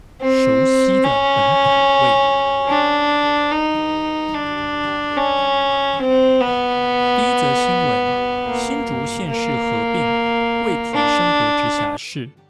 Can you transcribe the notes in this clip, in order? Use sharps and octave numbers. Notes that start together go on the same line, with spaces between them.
C4
C#4
D4
D#4
D4
C#4
C4
B3
A#3
A#3
D4